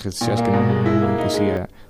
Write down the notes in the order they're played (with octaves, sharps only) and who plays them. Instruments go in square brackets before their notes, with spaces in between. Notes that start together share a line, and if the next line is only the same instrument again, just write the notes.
[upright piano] A#2
A#3
B2
G#3
E4
A#3
D#4
G#3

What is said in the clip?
redes sociais, que eu não, não conseguia